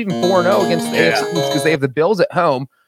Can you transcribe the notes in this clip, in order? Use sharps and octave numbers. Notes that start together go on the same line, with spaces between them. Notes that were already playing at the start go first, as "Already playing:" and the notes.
A#2
E4
A#2
A#4
A#3 G#4
A#4
D#3
A#4
G#4
D#3
G#4
C#3 E4
D#4
E4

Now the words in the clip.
even four and zero against the Yeah. AFC East because they have the Bills at home.